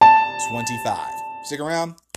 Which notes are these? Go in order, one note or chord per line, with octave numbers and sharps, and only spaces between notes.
A5